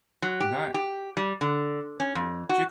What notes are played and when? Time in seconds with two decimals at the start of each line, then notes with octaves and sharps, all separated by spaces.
0.22 F#3
0.40 G4
0.74 G4
1.17 G3
1.41 D3
2.00 C#4
2.15 F2
2.49 F#4